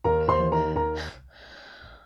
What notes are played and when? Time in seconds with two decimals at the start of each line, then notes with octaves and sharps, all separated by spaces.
0.04 D#2 A#4 A#5
0.28 D#2 C5 C6
0.52 D#3 A#4 A#5
0.76 D#2 A#4 A#5